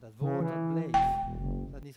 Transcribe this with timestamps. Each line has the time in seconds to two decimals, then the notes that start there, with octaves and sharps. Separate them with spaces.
0.22 C#3
0.40 E3
0.94 E1 G5
1.23 E1
1.38 F#1